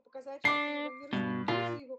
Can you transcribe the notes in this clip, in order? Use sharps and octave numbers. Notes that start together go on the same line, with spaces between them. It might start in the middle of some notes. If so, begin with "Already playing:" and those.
D4 D6 C7
G2 B2
A#2 F4